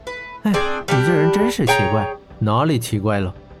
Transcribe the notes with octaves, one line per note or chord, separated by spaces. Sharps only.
B4
C4 D4 G#4 D5
G3 D4 G4
G#4 C#5 G5 A#5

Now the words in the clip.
：“哎，你这人真是奇怪，哪里奇怪了？